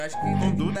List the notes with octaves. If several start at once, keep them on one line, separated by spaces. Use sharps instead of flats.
G#5
G1 G2 D3 G5
D3 G#3